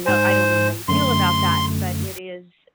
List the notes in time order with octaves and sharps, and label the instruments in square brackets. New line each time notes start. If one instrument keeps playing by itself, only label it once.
[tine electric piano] G#2 G#5 [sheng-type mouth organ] C5
[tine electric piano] F#2 D3 A3 [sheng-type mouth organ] C6